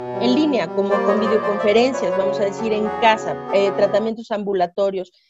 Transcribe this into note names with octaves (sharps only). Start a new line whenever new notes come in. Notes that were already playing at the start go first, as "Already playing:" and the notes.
Already playing: B2
G3
G3
G3
A#3 C5 D5
C#5 D#5
A#2
C5 D5
F3 C5 D5
D5 E5
A#2
F#3 B4 C#5
B4 C#5
C#3
F#3
G4 A4
E2 G4
F#4 G#4
C#3
B3
C#3 G4 A4
F#4 G#4
B3
G4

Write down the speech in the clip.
en línea, como con videoconferencias, vamos a decir, en casa, eh, tratamientos ambulatorios